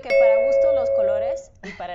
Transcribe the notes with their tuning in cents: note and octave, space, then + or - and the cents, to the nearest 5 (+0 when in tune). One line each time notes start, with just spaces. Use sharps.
C#5 -20 E5 +0